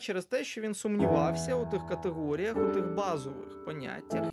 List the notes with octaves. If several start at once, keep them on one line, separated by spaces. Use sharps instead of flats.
E2 E3 B3 E4 B4
G3 D4 A4
E3 A3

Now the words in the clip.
через те, що він сумнівався у тих категоріях, у тих базових поняттях,